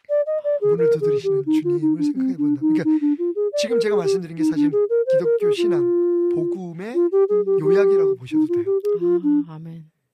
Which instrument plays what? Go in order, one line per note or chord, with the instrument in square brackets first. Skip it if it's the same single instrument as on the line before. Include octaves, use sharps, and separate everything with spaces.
[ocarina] D5
D#5
D5
G#4
A#4
G#4
G4
D#4
F4
D#4
D4
C4
D4
D#4
D#4
D4
F4
G#4
D5
A#4
G#4
G4
D#4
D4
G#4
A#4
C5
A#4
G#4
F4
F4
G4
G#4
G4
G4
D#4
F4
G4
G#4
F4
D4